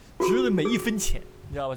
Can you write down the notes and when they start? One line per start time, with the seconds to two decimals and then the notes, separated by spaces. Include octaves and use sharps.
0.20 F4 F#4 G#4
0.65 G#4